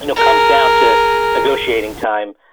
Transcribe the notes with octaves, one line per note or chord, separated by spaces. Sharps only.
G#4 A#4